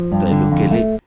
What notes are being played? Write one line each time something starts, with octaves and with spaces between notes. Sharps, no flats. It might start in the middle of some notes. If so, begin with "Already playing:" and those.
Already playing: F3
G2
D3
F2
A3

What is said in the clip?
त्रैलोक्यले